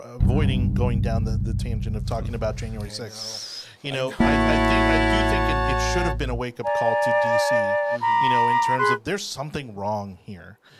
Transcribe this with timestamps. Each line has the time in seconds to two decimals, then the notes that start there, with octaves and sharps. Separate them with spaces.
0.20 F#1 B1 G2
4.20 A1 A#3 E4 F#4 C#5 A5
6.63 D5 G#5 A#5
8.00 A#5 B5 D6
8.78 G#4 B5 C6 F#6